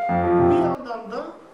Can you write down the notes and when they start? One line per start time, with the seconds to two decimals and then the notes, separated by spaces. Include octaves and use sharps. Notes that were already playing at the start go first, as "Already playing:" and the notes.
Already playing: F5
0.09 F2
0.24 F3
0.39 C3